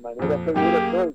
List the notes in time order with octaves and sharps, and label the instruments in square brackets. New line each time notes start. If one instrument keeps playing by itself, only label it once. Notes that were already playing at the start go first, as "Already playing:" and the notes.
[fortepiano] F2 A#2
[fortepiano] F#2 G5 [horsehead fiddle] A#3 G#4 [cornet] G4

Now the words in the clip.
manera segura, todo el